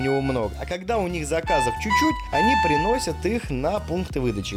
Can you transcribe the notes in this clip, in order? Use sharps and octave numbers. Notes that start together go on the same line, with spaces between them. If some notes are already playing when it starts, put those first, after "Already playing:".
Already playing: F#5
A5
B5
A5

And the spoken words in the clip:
него много. А когда у них заказов чуть-чуть, они приносят их на пункты выдачи.